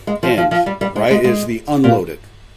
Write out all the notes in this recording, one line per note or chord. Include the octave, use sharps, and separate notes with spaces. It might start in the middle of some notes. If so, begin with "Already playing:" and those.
G#3
F3
F3
F3
G3
G3
G#3
G#3
G#3
A#2